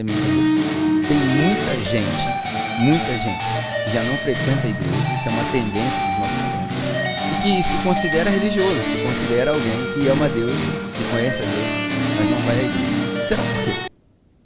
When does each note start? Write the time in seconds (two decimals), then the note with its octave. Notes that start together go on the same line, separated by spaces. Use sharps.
0.09 C3 F#3 A3 D#4
0.56 F#2 D3 F#3 A3
1.04 F#2 D3 F#3 A3 F#4
1.16 F#4
1.27 D#4
1.39 F#4
1.51 G2 D#3 F#3 A#3 A4
1.63 C5
1.86 D5
1.98 G2 D#3 F#3 A#3 C5
2.13 G5
2.29 G5
2.45 A2 A3 F#5
2.57 G5
2.69 G5
2.80 F#5
2.92 A2 A3 G5
3.04 F#5
3.28 A5
3.40 A#2 A3 G5
3.55 D#5
3.72 D5
3.87 A#2 A3 D#5
4.34 C3 D#3 F#3 A3
4.82 C3 D#3
4.93 A5
5.05 G5
5.17 A5
5.29 F#2 D3 F#3 A3
5.76 F#2 D3 F#3 A3 G5
6.23 C3 F#3 A#3
6.70 C3 F#3 A#3
6.82 D5
6.94 D#5
7.06 F#5
7.17 G2 D3 G3 G5
7.29 G5
7.41 F#5
7.53 G5
7.64 G2 D3 G3 G5
7.81 G5
7.96 D#5
8.12 A2 A3
8.59 A2 A3 D5
8.82 D4
8.94 A4
9.06 G2 F#3 A#3 A#4
9.53 G2 F#3 A#3
10.01 G2 D#3 G3 A#3
10.48 G2 D#3 G3 A#3
10.95 A2 F#3 A3 C5
11.11 D#5
11.27 C5
11.42 A2 F#3 A3 D4
11.89 A#2 F#3 A3 C4
12.02 D4
12.13 D#4
12.25 D4
12.37 A#2 F#3 A3 C4
12.49 D4
12.60 D4
12.72 C4
12.84 A#2 G3 A#3 D4
13.00 A#4
13.16 D5
13.31 A#2 G3 A#3 A#4
13.43 A#4
13.55 A4
13.67 F#4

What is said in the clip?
me entendeu. Tem muita gente, muita gente, que já não frequenta a igreja, isso é uma tendência dos nossos tempos, e que se considera religioso, se considera alguém que ama Deus, que conhece a Deus, mas não vai à igreja. Será por quê?